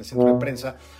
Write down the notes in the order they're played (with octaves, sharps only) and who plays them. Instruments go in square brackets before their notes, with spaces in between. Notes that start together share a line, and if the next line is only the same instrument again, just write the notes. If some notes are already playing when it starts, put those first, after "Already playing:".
[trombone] B2